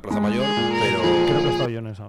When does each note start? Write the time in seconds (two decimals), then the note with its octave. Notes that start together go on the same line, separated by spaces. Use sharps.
0.10 G#3
0.41 G#4
0.57 A#2
0.73 A#4
1.03 F3 G#4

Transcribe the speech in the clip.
Plaza Mayor, pero... Creo que he estado yo en esa.